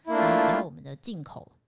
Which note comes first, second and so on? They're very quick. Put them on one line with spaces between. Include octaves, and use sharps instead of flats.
E4 A#3 D4 A3 F4